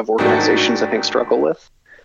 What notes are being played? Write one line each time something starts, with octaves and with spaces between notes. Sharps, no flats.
G#2 D#3 F#3 A3 D4 F#4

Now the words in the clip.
of organizations I think struggle with.